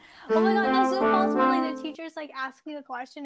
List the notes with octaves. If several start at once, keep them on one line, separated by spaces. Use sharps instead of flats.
A3
C4
A3 D4
C4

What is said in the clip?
oh my god, those Zoom calls where like the teachers like ask you a question